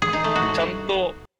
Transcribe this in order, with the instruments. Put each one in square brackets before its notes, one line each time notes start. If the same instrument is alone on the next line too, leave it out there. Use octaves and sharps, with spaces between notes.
[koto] G#4
D#4
A3
F#4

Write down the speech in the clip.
ちゃんと